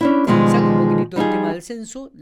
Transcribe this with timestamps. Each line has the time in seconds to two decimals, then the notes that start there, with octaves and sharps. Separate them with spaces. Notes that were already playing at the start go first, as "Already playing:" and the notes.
0.01 C#4 D4 E4
0.27 B2 D#3 F3 G3 G#3
1.16 G3 D#4 F4 G#4